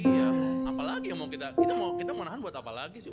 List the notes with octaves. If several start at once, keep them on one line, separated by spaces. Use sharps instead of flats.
C4
F4